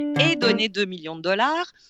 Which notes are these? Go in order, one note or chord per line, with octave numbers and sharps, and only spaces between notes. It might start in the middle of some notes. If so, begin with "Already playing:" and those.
Already playing: D4
D3
G3 A#3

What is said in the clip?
et donner 2 millions de dollars.